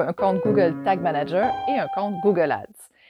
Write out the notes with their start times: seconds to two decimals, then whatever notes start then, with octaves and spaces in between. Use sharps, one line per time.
0.19 B4
0.45 C#3
1.43 G5